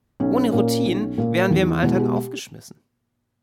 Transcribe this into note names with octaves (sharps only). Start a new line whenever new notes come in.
B1 C#4
A#2 A#3
B1
A#2 A#3
E2 D#4
E4
B2 G#3 E4
G#4
G4
G4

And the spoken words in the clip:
Ohne Routinen wären wir im Alltag aufgeschmissen.